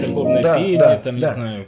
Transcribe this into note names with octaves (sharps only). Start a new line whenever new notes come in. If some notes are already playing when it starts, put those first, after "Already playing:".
Already playing: G2 F3 A#3 C#4
D#5
D#5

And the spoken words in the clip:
церковное Да, пение, да, там, не да. знаю.